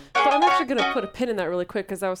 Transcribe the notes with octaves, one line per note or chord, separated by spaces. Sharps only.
A#3 C#4 G#4 C#5 F#5
D#5 G#5
G#5
C#4 F#4 C#5 F#5
C#4 F#4 A#4 D#5